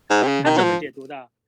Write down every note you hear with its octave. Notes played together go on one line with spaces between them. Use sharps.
G#2
C3
C#3
D#3
F#3
F3